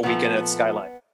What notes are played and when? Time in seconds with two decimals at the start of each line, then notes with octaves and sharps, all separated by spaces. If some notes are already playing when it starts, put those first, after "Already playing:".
0.03 A#2 F3 A3 B3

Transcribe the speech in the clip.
weekend at Skyline.